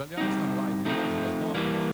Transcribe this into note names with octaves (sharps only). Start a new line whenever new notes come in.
G3 C4 D#4
F3 A3 C4 D#4
E3 G3 A#3